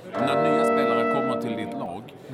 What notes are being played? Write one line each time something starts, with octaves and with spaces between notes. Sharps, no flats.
G2 A#2 E5